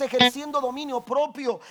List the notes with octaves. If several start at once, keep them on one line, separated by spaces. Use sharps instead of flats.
B3